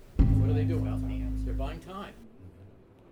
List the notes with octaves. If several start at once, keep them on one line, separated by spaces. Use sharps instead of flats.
G#1 C4